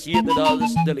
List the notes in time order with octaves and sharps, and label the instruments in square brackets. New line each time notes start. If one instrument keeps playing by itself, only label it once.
[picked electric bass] A3 [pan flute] A#5
[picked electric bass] C#4
[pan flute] B5
[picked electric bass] C#4
[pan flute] A#5
[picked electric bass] C4
[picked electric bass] A#3 [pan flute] A5
[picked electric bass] E3 [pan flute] G#5